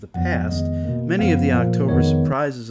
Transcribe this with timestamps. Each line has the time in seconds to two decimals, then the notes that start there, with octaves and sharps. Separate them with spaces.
0.14 F2 F3 B3 F#5
0.49 F2 D#3 G#3 B3 D#5
0.84 B2 A#3
1.19 F#2 F3 B3 F5
1.53 A#2 F3 A#3
1.88 F2 D#3 G#3 B3 C#5